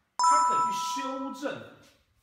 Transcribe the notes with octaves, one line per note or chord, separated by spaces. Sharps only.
B5 E6